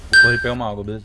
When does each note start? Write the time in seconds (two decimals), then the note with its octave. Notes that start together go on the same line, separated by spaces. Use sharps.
0.13 G6